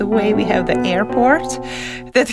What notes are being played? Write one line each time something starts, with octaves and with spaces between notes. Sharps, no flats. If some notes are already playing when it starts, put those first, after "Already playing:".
Already playing: B2
G3
B2 A3
B3
B2 B3
B2 C4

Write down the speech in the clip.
away we have the airport that